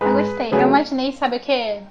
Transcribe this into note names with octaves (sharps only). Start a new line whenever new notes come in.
G#2 G#3 G#4 B4
C#3 F#3 A3 G#4 B4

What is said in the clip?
Eu gostei. Eu imaginei, sabe o que?